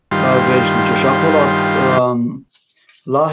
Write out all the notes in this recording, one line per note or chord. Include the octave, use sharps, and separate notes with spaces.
G2 D#3 G3 F4 C6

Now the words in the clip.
veșnice. Și acolo, la